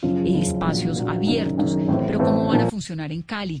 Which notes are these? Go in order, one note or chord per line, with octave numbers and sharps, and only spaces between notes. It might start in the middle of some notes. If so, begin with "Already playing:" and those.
F#1 F#2 C#3 F3 F4
F#1 F#2 C#3 F3
A#1 A#2 F#3
A#1 A#2 F#3
F#1 F#2 D#3
F#1 F#2 D#3
A1 A2 A3 C4
A1 A2 A3 C4 A4
A#2 F3 A#3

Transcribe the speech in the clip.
eh, espacios abiertos. Pero ¿cómo van a funcionar en Cali?